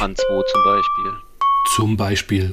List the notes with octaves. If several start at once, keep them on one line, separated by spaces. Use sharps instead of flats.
C5
D6
C#6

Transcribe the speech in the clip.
Outrun 2 zum Beispiel. Zum Beispiel.